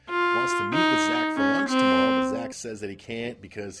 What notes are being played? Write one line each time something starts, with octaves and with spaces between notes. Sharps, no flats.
F4
D#4
C#4
C4